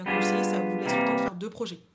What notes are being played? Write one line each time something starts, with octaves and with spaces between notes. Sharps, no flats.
G3 B3 D4 F4 G#4
C3 E3 G3 A#3